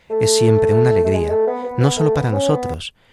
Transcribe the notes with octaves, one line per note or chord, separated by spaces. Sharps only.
A3
A3
G#3
A3
B3
B3
B3
A3
B3
C#4
B3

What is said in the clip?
es siempre una alegría, no sólo para nosotros,